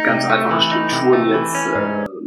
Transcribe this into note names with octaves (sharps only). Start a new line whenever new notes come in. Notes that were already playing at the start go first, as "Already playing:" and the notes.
Already playing: D#4
C3
A3
E3
D#4
C3
A3
E3
C#4
G#2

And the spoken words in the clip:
ganz einfache Strukturen jetzt äh,